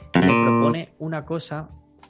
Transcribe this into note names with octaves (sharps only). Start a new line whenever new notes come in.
F2
F#2
A#2